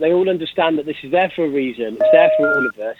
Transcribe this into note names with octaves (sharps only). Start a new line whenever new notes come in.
D#5
F6